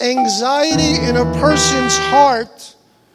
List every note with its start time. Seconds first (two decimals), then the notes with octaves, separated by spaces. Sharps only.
0.17 G5
0.71 D#2 E3 C#4
1.50 G4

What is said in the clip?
Anxiety in a person's heart